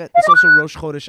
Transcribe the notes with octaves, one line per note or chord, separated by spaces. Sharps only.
F5
D#5
D6
F#6